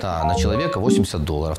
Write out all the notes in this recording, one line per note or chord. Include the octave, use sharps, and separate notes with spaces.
F5 G#5 A#5
D#2 F#3 A#4
C#5 C#6
G3 A3 A#3 C#4 D4 G4